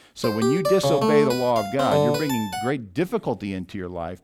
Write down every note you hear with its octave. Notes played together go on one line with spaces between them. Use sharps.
C5
G4
D5
C#3
A3
B4
F5
C4
D3
B4
A5
F#5